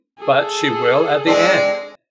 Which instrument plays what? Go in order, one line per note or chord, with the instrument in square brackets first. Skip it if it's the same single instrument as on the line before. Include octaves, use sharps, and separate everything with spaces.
[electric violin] G#4 A4
[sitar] G#3 C4 D4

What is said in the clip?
but she will at the end.